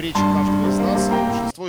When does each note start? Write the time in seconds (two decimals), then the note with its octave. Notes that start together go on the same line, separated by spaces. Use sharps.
0.15 G2 A5 C6
0.31 G2
0.47 G2
0.63 C3
0.80 A#3
0.95 C3
1.11 A#3 G5 A#5
1.27 A2